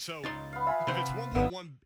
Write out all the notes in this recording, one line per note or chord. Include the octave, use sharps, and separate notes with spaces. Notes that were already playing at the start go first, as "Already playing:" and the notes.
C#2 D#4 C6 A6
B3 F5
F4 E5 G#5 B5
C3 B4 C5
G#1 F#2 D3 D#3 B3 E5 D#6